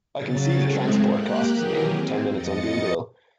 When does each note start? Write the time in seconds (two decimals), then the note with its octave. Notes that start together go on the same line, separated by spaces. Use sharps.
0.14 C#3 F#3 A6
0.59 A2 G#3 A3 C4 G#4
1.10 A#3 G4 F#6
1.53 D#3 E3 F#3 G4 G#4 A#4
1.89 C4
2.29 F2 D#5 A6 C#7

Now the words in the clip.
I can see the transport costs. I mean, 10 minutes on Google